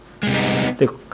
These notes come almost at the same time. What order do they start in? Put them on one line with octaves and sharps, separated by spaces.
G#3 C3 G3 D#4 B3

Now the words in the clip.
で